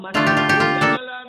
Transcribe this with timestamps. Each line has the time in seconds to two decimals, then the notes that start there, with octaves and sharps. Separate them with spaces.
0.14 D3 A3 D4 F4
0.27 G4
0.37 F4
0.49 G4
0.60 F4
0.81 A#3 D4 A4